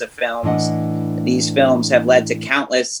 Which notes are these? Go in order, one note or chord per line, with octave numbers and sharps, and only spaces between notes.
A2 E3 D4 D#5 F#5